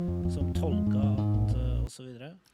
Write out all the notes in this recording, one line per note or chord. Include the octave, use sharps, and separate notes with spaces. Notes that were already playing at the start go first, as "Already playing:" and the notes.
Already playing: F3
F2
F2
F2
F2
G#3
G#2
G#2
G#2
A#1
A#1